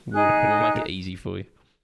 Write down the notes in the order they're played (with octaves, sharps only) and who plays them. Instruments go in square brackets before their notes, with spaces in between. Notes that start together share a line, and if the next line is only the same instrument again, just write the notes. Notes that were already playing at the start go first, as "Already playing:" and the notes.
[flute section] D#4 G#4 F#6